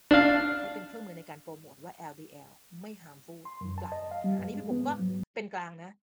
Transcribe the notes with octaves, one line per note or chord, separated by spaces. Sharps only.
D4 F5
C6
F#2
A5
D#5
F5
G3
G2
G#3
B3
G#2
F#3